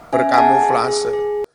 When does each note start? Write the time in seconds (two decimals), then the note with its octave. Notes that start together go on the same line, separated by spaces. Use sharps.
0.13 C#4 E5 G#5
0.34 G#5
0.38 G#4 F#5 A5
0.64 G#4
0.88 G#4
1.13 G#4